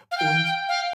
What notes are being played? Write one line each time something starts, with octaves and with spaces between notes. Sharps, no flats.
F5
G5
F5